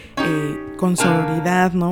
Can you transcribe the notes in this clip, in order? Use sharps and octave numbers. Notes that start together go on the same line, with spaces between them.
C#4 D#4 G4
C#3 A#3 D4 A#4 G#5 A5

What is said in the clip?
eh, con sororidad, ¿no?